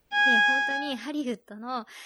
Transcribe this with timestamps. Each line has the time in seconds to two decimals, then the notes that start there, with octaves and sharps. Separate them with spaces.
0.13 G#5